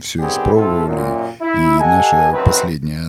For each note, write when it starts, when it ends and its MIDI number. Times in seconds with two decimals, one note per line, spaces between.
0.19 0.50 51
0.19 0.50 55
0.19 0.50 59
0.19 0.50 60
0.19 0.50 67
0.19 0.50 68
0.55 0.84 57
0.55 0.84 60
0.55 0.84 64
0.55 0.84 65
0.55 0.84 69
0.86 1.27 42
0.86 1.27 46
1.41 1.75 64
1.80 2.29 67
1.80 2.29 69
1.80 2.29 75
1.80 2.29 78
1.80 2.29 80
2.33 2.63 33
2.33 2.63 51
2.33 2.63 54
2.33 2.63 60
2.33 2.63 71